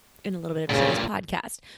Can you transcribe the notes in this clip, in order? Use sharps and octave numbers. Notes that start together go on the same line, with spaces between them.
G2 A#2 C#3